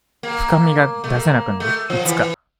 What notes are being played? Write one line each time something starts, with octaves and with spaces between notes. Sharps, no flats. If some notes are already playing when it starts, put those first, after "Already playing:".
A#3
A3
A#3
A3
F3
E3